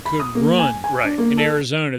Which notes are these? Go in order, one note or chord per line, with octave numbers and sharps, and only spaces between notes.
B5
D#6
A#3
G#5
G#5
D4
A#3
A4